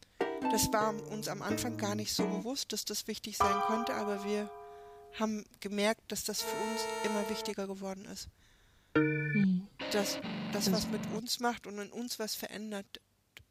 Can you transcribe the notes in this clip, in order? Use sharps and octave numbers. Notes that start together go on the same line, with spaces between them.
D4 E4 G4 A#4 F#5
C4 D#4 B4 A5
D3 A#4
A2 D#4 A4 D#5
F#3 D4 E4 G#4 A#4
G#4 F5 G5 B5 D6 D#6
A3 A4 A#4
D3 D#4 A#4
C#4 D#4 E4 C5 D5 D#5
D3 F3 G3 A3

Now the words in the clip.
Das war uns am Anfang gar nicht so bewusst, dass das wichtig sein konnte, aber wir haben gemerkt, dass das für uns immer wichtiger geworden ist. Mhm. Dass das was mit uns macht und in uns was verändert.